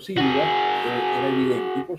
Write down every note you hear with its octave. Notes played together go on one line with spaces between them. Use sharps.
F#4 G#4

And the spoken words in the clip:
Silva eh, era evidente. Y por